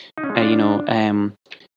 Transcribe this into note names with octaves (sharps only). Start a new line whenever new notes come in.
D#4
C#4
G#3
F4
D4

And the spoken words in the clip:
uh, you know um